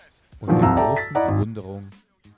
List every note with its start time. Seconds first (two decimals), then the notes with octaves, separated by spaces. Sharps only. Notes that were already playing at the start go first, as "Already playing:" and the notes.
0.47 G2 A#2 D#3 F3 F#3
0.62 C2 F2 F4 A#5 E6
0.77 A4 D5 E5 G5 A5 A#5
0.97 A6 B6
1.15 E4 D5 D#5 F#5 A#5
1.28 G#1